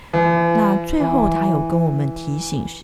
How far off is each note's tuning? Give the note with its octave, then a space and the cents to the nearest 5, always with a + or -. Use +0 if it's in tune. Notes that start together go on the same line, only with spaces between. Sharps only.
E3 +45
E3 +0